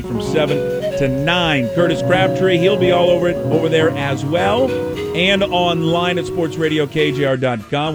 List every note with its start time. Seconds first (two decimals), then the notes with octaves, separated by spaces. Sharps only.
0.04 F#3
0.15 G#3
0.25 C#3 F#3
0.48 B4
0.81 D#5
0.91 C#5
1.78 C#3 F#3
1.95 B2
2.04 C#3
2.13 D#3
2.21 C#3 F#3
2.64 F#3
2.72 G#3
2.80 C#3 F#3
3.37 B2
3.44 C#3
3.51 B2 D#3
3.80 G#2 C#3
4.09 G#2
4.38 F#2 B4
4.56 F#2 G#4
4.67 B4
4.96 G#4
5.25 F#4
6.99 F#4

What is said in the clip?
from 7 to 9. Curtis Crabtree, he'll be all over it over there as well. And online at sportsradiokjr.com.